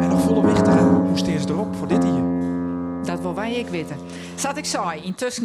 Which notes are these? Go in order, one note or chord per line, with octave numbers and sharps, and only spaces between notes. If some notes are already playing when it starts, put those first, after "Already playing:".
Already playing: F2
F#2
F#2
G#2
F#2
F2
F#2
F2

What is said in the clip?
En nog volle wichtige. Hoe staan ze erop voor dit hier? Dat wil wij ik weten. Zat ik zei, intussen